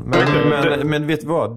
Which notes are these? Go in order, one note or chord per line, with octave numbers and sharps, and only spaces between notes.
F3
F#3
D3